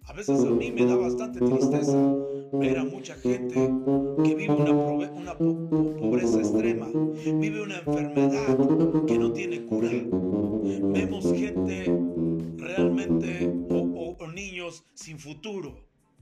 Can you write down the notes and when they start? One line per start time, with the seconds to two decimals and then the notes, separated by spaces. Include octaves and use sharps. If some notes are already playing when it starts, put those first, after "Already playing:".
0.28 C#3
0.38 B2
0.49 A#2
0.79 B2
1.41 B2
1.51 C3
1.61 C#3
1.72 D3
1.87 C#3
2.53 C#3
2.64 C3
3.25 B2
3.56 C3
3.87 C#3
4.18 D#3
4.48 D3
4.59 D3
4.69 D3
5.40 E3
5.72 D#3
6.02 A2
6.12 B2
6.23 A#2
6.32 A2
6.43 G#2
6.53 A2
6.63 A#2
6.94 D#3
7.25 D#3
7.87 D3
8.17 C#3
8.47 C3
8.59 C#3
8.69 D#3
8.79 E3
8.94 D#3
9.09 A#2
9.71 A2
9.81 A#2
9.92 B2
10.12 F#2
10.22 F#2
10.32 G#2
10.42 G#2
10.52 A2
10.62 G2
10.82 G2
10.94 F#2
11.24 F2
11.56 F#2
11.86 F2
12.16 E2
12.78 F2
13.09 E2
13.40 F2
13.70 F2